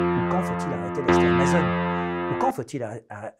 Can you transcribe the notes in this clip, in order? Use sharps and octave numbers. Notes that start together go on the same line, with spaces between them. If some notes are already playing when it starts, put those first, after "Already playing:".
Already playing: F2 F3
F2 F3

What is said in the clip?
Ou quand faut-il arrêter d'acheter Amazon? Ou quand faut-il